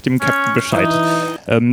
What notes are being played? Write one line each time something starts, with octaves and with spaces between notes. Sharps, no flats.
C#4
E3 D#4